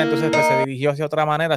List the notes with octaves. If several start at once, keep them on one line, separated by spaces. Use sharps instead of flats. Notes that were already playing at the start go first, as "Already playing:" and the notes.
Already playing: E3 A#3
D#4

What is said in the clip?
Entonces pues se dirigió hacia otra manera.